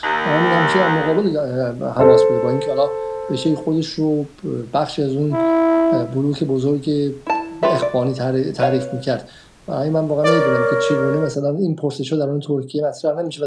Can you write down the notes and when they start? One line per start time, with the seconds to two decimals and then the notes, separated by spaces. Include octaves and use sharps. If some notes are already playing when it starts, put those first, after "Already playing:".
0.04 D#2
1.99 A4 C5
5.32 E4
7.27 E4 A5
7.63 F4 G4 A4 B4 E5
7.82 D5
8.60 B4 C#5 F5
10.24 A#4 C#5 D5